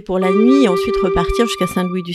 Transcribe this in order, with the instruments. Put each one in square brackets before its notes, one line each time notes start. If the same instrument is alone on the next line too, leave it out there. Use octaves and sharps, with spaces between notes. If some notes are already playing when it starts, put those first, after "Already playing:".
[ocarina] G4 [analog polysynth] D6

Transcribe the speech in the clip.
pour la nuit et ensuite repartir jusqu'à Saint-Louis du